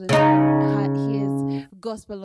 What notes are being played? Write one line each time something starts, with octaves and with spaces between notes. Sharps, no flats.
C#3 D#4